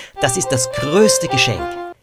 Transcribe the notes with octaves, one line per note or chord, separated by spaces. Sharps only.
G4
C5
D5
C5
G4
F4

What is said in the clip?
Das ist das größte Geschenk.